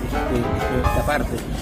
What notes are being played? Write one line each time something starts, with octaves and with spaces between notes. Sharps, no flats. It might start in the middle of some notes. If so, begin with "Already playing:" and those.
C#4 D4 A4 F#5 G5
D#4
G#3 A3 C4 E4 G4
G#4 A4 C5 E5 F#5 G5
D5 G#5 C6 D6 D#6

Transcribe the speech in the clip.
este, este, esta parte.